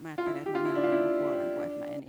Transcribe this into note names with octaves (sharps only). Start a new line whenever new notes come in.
F4
E4
G4
F4
E4
D4
F4
E4
D4